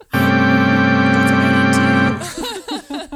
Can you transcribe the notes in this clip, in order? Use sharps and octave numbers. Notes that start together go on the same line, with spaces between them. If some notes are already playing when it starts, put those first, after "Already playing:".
G2 C3 A3 C#4 G5 D6